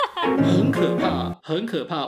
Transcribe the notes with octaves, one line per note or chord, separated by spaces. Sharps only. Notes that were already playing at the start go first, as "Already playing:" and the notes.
C4 F#4 A4 A#4 G#5 A#5
A2 C3 D#3 E3 C#4
F3 E4 F4 G#4 D5
B3 D#4 E4 C#5
F2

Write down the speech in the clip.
很可怕，很可怕。